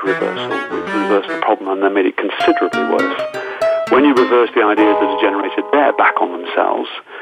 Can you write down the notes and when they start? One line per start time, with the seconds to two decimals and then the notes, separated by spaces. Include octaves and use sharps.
0.06 E3
0.19 F#3
0.36 B2
0.51 C#4
0.70 F2
0.87 G3
1.29 E3
2.40 F5
2.73 A#3
2.99 C#4
3.19 D#5
3.34 G4
3.62 E5
3.87 A3
4.17 C4
4.77 G#3 B4 D#5 A5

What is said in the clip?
reversal, we've reversed the problem and then made it considerably worse. When you reverse the ideas that are generated there back on themselves,